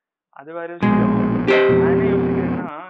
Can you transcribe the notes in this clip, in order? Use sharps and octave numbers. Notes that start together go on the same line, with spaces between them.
A#1 B2 G#3
G4 C5 D#5
F2 B2